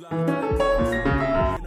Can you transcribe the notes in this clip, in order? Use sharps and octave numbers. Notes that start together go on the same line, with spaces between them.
E3
C#4
A4
C#5
A#2
A#6
C#3
E5
F#2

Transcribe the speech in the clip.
long time, talk short. Been